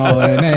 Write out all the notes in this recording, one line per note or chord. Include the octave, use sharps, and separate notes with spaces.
C5
C#5